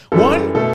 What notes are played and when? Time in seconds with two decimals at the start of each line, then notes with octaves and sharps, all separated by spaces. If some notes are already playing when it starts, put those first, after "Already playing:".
0.12 F#2 E3 G3 A4
0.55 B2 A3 A4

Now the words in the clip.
One,